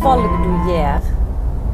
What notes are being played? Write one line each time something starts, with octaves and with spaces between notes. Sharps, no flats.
F2 E3 A3 E4 B5
C6
B5
A5